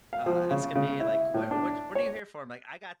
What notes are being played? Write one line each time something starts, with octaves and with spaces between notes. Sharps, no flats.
F5
F3
C#3
C#3
E4
A2
D4
C#5